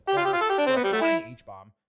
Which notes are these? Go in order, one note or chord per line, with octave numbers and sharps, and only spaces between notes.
G4
F4
G4
F4
A4
G4
D4
C4
B3
G3
A3
E4